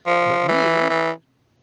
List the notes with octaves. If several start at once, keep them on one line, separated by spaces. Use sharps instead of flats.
F3
E3
E3